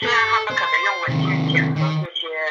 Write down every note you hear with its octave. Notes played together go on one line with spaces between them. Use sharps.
A4
C5
C3 D#3
D#3